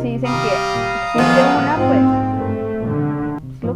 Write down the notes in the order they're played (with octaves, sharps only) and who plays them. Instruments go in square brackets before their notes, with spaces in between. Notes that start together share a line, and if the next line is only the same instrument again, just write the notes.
[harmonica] G3 [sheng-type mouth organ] F5 A#5 D#6
[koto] F3 [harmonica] G#3 F#4 A4 [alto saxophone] B3
[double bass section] C4
A3
D3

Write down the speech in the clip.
si dicen que existe una, pues lo